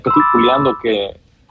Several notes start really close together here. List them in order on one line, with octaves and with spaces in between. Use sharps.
E6 C6 B5 D6 A6